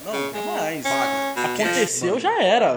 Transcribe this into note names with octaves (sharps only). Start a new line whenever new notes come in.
C#3
G#3
C#4
B2
F3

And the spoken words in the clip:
Não, jamais. Paga. Aconteceu, Cash, já era.